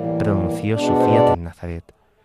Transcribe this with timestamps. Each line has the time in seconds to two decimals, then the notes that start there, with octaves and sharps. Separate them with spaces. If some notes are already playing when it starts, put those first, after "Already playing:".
Already playing: A2 E3 G3 A#3
0.74 B2 G#3 B3 D4 D5
0.87 D5
0.99 C5
1.12 D5